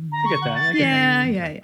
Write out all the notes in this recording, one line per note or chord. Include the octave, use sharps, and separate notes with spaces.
A#5
C#6
F#5
A6
C7
C7